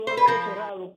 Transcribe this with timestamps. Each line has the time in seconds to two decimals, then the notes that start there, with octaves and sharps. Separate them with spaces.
0.07 C5
0.17 B4
0.27 F3 A#4